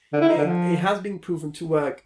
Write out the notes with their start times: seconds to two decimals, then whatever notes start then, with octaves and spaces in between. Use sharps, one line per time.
0.13 D3
0.21 E4
0.29 D#4
0.37 D3
0.45 F3